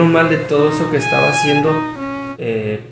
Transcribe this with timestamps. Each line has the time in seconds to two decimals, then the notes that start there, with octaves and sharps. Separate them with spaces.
0.19 C5
0.56 D#4
1.00 G#5
1.66 D#4
1.98 C#4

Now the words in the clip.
o mal de todo eso que estaba haciendo, eh,